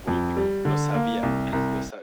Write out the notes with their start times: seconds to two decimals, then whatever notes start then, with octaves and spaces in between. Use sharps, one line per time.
0.08 F2
0.37 G3
0.65 D3
0.94 A#3
1.23 C2
1.53 C2